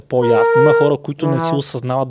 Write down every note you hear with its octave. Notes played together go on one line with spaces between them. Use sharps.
A#4
E3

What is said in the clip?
по-ясно. Има хора, които не си осъзнават